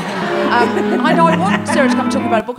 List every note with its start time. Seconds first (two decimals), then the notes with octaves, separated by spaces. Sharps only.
0.22 G#3 F4
0.32 D5
0.40 G#2 C5
0.48 B4
0.56 A4
0.63 G#3 G#4
0.85 B3
1.07 F3
1.28 G#2
1.49 G#2
1.68 D5
1.71 B3
1.76 C5
1.83 B4
1.92 G#2 A4
2.06 E4
2.13 G#2
2.20 F4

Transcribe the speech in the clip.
Um, I know I want Sarah to come and talk about a book.